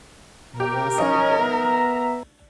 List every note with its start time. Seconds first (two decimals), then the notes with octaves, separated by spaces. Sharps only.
0.60 G4 A#4
0.98 C#4 D#4 D#5
1.38 B3 E5 A#5